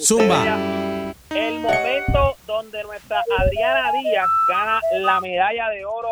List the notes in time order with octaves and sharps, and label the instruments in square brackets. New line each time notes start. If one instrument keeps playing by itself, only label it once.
[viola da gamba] F#2 G3 E4 [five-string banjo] A4
[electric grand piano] D#4
[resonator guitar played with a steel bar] G4 C#5 D#5 [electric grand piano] F#5 C#7
[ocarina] F5
A#4
C#5
E5
G#5
D#5
E6
D#6
E6
E5
D#6